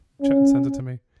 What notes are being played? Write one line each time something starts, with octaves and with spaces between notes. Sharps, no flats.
C#4